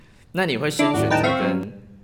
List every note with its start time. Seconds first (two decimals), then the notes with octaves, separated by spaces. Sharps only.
0.79 D4 E4 D6
0.94 D#1 A2 F#4 D5
1.10 D#4 B4 G5 A5
1.23 C4 E5 F5 C#6
1.40 F#3 C#4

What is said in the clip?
那你会先选择跟，